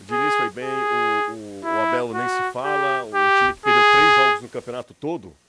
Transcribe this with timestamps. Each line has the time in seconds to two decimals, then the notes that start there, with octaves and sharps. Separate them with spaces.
0.11 G#4
0.62 G#4
1.64 E4
2.14 F#4
2.64 G4
3.14 G4
3.66 G#4